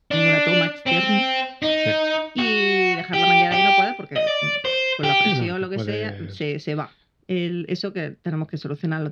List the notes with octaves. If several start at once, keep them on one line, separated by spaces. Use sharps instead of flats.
D4
C4
D#4
F#4
G4
G4
D#5
D5
C5
G4